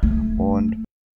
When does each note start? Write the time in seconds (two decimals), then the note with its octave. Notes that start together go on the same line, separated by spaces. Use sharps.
0.03 A3